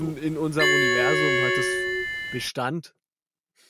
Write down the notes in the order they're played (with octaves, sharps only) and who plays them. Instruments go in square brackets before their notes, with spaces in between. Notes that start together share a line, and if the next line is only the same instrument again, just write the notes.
[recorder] F#4 [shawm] C#5 [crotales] A6 C7 F#7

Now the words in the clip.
in unserem Universum hat das Bestand.